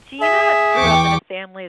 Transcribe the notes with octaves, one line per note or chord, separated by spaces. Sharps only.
G#4 E5
E2 G5 C#6 D6